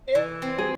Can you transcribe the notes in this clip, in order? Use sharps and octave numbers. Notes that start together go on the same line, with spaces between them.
E3
C4
G#4